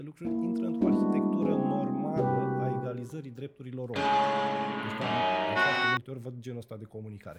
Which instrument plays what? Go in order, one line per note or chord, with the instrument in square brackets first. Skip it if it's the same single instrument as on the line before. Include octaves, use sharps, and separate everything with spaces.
[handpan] A#3 E4
G3 G#3 B3 D4 E4 F#4
C4 G#4
C3 F#4 G4 A#4 B4
[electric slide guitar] A2 G#3 [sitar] C#3
[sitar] F#2 [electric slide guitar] G3 D#4
[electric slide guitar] B2 C4 [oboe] F#4